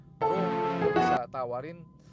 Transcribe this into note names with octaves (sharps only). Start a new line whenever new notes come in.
C#3 A4
F3 A3
C#3
F3 A3
F#2 G#4
F3 B3 F#4